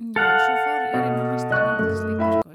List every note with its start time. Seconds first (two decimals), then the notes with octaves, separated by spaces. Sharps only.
0.16 A4 F5 F#5
0.94 B2
1.50 C2 D#5 C#6 F#6
1.79 F#2 A3
2.19 A2 E5 B5